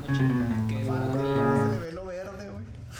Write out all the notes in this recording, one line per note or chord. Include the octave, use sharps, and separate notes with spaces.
C#3
C3
B2
A#2
A2
C3
C#3
A#2
A2